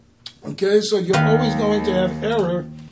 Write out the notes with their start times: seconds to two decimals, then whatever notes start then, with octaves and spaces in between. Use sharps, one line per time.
1.13 D#2 D#3 B4 F5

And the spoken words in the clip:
Okay, so you're always going to have error